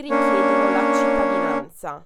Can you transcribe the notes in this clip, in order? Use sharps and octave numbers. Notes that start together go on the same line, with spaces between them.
A#3 C#4 D4 C#5